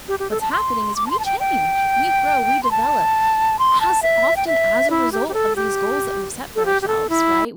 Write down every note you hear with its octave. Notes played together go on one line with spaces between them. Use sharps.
G4
G4
A4
A5
C6
D6
A5
C6
A5
G5
G5
C6
A5
C6
A5
E5
G5
E5
E4
G4
G4
A4
G4
A4
G4
G4
A4
E4